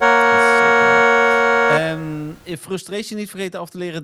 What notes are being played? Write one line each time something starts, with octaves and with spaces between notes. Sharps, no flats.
A#3 A#4 C#5 F#5